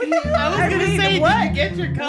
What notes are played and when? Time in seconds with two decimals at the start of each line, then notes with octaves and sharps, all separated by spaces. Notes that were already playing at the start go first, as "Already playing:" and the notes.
0.24 E2 A#3
0.56 C3 E3
0.63 F3
0.70 E3
0.87 E2 E3
1.08 F3
1.19 C3
1.29 G3
1.50 E2 F3
1.71 F3
1.81 C#3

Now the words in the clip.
with you? I was gonna mean, say, what, did you get your cut?